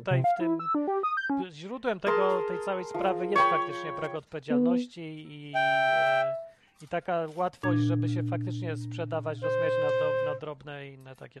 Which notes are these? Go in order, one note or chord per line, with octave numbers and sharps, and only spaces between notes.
C3
F5
E4
E6
D4
G4
D#6
G6
C#4
G#4 A#4 A5 C6
F3
C#5 G5 B5
B3
E5 G5
A#2 D4 G#6
C5